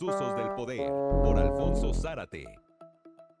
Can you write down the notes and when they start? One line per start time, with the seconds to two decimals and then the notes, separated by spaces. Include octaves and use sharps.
0.08 G3
0.78 C#3
1.11 F1
1.63 F1